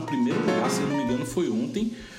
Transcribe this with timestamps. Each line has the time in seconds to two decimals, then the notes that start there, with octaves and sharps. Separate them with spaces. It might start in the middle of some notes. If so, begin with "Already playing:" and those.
0.08 A#5
0.30 B2 D3 F3 B3
0.48 F#3 D#4 F4 A4 C#5
0.64 C#3 F3 F#3 G#3 C4
0.90 D5 A#5
1.09 B4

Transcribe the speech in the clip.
o primeiro lugar, se eu não me engano, foi ontem